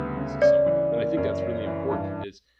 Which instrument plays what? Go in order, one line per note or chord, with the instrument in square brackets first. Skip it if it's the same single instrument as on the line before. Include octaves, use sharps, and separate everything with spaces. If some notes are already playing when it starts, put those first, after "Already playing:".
Already playing: [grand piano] D2 C#3 G3 B3
C#3
[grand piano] C#4 [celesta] D5
[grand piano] E3
A#3
F#2
C#4
E3
G2